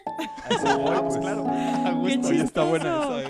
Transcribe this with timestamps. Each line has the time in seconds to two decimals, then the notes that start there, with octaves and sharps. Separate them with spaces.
0.07 A5
0.59 C#3 E3 A5
1.45 B3 C#4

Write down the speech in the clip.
A eso voy, Ah, pues pues. claro. A Qué gusto. Oye, chistoso. está buena esa, ¿eh?